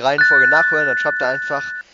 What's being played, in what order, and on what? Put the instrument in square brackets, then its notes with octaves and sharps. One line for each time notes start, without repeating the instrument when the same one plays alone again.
[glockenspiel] F#6 A6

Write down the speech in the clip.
Reihenfolge nachhören, dann schreibt ihr einfach